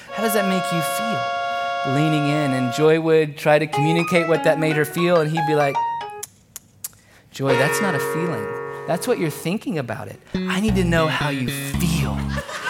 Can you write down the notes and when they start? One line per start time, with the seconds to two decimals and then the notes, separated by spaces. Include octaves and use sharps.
0.10 C#5 F5
3.73 G#4
3.99 D#6
4.15 E5
4.34 C#4
4.71 F#4
4.98 C#6
5.15 G6
5.37 G#5
5.60 D6
5.75 A#5
6.01 G#4
7.48 C#3 F#4 A#4
10.34 F#3
10.68 B1
10.97 C3
11.21 C#3
11.48 C#3
11.74 C#2